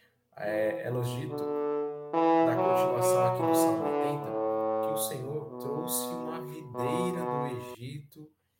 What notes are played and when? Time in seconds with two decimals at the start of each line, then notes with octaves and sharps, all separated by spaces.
0.46 E3
0.88 B2
1.29 D3
2.13 E3
2.55 F#3
2.97 F#3
3.39 E3
3.80 D3
4.22 A2
5.48 B2
6.74 B2
7.16 B2